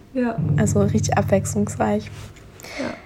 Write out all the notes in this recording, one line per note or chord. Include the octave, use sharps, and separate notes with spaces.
F2 G#2 D3 E3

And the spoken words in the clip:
Ja. Also richtig abwechslungsreich. Ja.